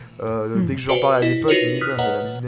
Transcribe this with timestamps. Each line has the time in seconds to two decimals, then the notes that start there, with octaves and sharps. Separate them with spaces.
0.89 F#4 G4 B4 C5 D5 G#5
1.22 E4 D#5
1.48 D#4 F4 F#4 A#4 B4 C#5
1.81 D#6 F6 F#6 B6
1.98 B4 C#5 D#5 F#5 A#5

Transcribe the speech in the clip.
Euh, Mm. Dès que j'en parle à des potes, ils me disent Ah, mais la musique de